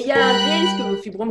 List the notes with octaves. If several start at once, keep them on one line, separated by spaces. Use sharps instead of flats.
G3 A#4 G5 B5 F#6